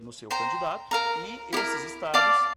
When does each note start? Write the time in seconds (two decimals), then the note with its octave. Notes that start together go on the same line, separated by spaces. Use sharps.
0.31 C5 G5 A#5
0.91 A#4 F5 A#5
1.53 E4 G4
1.57 A#4
2.14 D5 F5 A5 D6